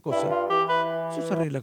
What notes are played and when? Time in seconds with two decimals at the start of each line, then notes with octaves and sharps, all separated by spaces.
0.11 G2 E4
0.31 F4
0.49 E3 G4
0.69 B4